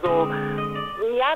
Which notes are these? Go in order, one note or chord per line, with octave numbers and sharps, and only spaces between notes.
D3 G#3 C4 D#5
D#5
D5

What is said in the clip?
so ja,